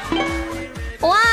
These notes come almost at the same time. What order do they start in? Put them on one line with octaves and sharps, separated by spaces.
E4 G5 C#5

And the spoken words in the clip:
哇！